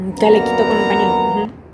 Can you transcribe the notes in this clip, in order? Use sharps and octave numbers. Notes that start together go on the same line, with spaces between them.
F#2 D3 A#3 B3 A#5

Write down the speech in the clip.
Que le quitó con un pañuelo.